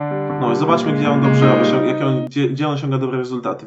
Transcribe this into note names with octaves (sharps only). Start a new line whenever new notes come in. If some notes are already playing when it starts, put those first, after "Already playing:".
Already playing: D3 D4
G3
D3
G3
A#2
G#3
A#2
G#3
A#2 D#4
G3